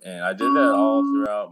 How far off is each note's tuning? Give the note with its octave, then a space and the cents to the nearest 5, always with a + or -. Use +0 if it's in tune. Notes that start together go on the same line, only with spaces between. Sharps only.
C#4 +20